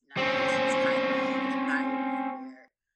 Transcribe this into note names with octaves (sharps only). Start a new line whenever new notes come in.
C4 C#4